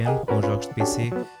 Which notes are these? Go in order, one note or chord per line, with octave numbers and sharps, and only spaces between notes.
G4 G#4 A#4 D#5 F#5 G#5
C#4 F#4 A#4 B4
C#4 F4 B4 C#5
C#4 D4 F#4 G4 A4 D5
F#3 B3